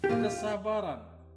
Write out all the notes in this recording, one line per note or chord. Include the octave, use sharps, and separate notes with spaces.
G4
A#2 G3 A#3 F4